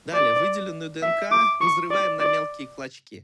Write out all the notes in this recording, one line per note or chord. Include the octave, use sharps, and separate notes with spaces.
D5
E5
D6
C#6
D5
D5